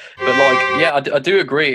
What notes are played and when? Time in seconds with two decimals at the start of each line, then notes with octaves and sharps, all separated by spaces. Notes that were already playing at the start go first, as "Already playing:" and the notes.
0.21 G4 C5